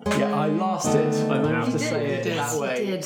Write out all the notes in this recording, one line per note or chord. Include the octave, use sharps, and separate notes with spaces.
G#3 G#4 C#5
D3 D#3 A3 B3 D#4
A#2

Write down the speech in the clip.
Yeah, I lasted. I managed You to did, say you it did, that you way did.